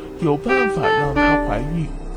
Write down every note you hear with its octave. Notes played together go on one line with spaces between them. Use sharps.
G4
A4
D4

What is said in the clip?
有办法让她怀孕。